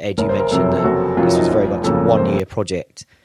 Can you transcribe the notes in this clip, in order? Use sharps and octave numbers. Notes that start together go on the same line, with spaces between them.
F#1 A#4
C5
A#4
F2 C3 F#3 A4
A4
F#1 F#4
F2 C3 F#3 F4
D#4
F1 F4
F2 C#3 F#3 A#3 A4
C5